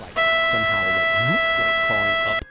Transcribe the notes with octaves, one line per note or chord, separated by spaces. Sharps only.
E5